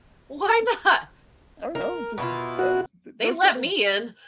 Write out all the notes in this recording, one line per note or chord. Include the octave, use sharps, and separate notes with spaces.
A#4
B2 E4 F4
F#4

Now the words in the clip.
Why not? I don't know. Just uh, They let guys- me in.